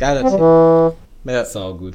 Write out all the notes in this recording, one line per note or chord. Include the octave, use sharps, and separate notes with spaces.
C4
G3
E3